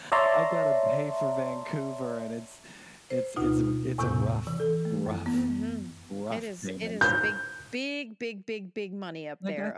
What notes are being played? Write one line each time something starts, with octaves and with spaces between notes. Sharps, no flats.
C#5 D5 E5 A5 A#5 C6
C5
D2 B2 D#4 F4
E2 A2 C3 B3 G6
E3
A4
A3
F#2
B3
G6